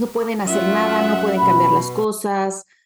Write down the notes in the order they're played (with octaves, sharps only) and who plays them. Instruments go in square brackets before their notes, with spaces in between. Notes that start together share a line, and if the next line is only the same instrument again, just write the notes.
[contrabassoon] F#2 [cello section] A3 [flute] F4 [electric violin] E5 F#5
[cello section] B2 [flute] B5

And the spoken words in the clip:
no pueden hacer nada, no pueden cambiar las cosas,